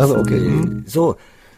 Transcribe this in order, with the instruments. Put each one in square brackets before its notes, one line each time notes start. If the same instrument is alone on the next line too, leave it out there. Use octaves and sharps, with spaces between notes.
[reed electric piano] C#2 B2 G#3 D#4 F6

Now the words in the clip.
Also, okay. Äh, Mhm. So.